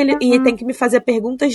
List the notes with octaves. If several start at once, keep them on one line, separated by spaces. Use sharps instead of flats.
D4
C4